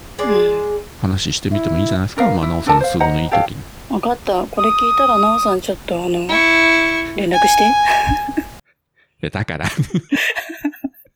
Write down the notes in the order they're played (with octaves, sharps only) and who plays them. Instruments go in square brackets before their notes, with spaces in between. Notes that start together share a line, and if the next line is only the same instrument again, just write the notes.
[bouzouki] G#3 G#4 D5
[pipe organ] E4
[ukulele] D4 A#4 B4 F5
E4
D4 A4 A#4 A5
C5 F5
C5 D#5 F#5 A#5
G4 A4 C#5 F5
[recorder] D#6
[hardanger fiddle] E4 C#6
G#5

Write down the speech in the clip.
うん。話してみてもいいんじゃないですか？まあ、なおさんの都合のいい時に。わかった。これ聞いたら、なおさんちょっとあの、連絡して。え、だから。